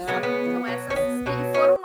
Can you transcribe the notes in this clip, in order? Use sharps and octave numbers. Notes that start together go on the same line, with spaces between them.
C#3 G#3 B3
B3
B2 F#3
C#4
B3
B2 F#3
C#4